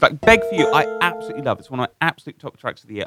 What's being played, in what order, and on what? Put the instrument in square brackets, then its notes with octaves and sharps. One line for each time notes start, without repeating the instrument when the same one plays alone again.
[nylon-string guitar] A#4 E5
[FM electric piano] A3 A4 F5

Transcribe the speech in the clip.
Like Beg for You, I absolutely love. It's one of my absolute top tracks of the year.